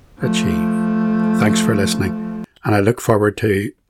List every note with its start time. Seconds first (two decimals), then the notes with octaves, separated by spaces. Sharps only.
0.19 F3 A3